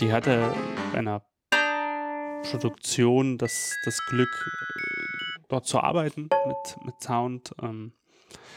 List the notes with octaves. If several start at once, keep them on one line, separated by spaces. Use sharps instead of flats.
G#4
C2 D#3 B6
G4 A4 F5 A5 D6
A3 C4 G#4
G2 G3 G#3 D4
D4 A#5 D#6 G6
B6
G#6
E6
E6
F#6
F#6
C#7
F#7
C#5 A5